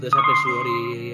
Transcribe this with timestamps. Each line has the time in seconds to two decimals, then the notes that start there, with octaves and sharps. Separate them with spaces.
0.13 D#6
0.18 C#6
0.24 C6